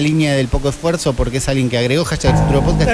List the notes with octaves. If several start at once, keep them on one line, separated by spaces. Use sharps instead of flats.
G#1